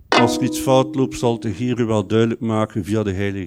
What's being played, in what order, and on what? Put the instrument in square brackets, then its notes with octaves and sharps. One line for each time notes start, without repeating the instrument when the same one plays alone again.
[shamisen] B3 F4 B4 [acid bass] D#4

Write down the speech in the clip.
Als er iets fout loopt, zal de Heer u wel duidelijk maken via de Heilige